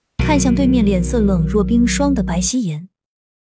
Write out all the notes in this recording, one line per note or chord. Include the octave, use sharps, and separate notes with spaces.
B1 D#3 F#3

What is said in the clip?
看向对面脸色冷若冰霜的白希言。